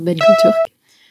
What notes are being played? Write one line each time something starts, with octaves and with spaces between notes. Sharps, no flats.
E5